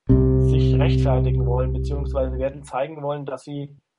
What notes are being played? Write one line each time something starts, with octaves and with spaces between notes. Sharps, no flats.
C2 C3